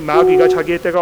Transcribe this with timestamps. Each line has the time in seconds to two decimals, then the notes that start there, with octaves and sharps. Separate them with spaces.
0.14 F#4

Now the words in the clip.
마귀가 자기의 때가